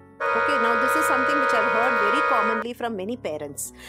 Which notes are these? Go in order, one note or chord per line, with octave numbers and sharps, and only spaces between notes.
A#4 B4 C#5 D#5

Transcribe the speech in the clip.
Okay, now this is something which I've heard very commonly from many parents.